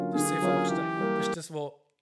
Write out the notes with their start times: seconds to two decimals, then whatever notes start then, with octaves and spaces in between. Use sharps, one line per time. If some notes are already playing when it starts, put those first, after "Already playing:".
Already playing: D3 F#3 A#3 C#4 F4
0.15 D3 G#4
0.42 F#3 A#3 C#4 F4
0.70 E3 G4
0.97 G3 A#3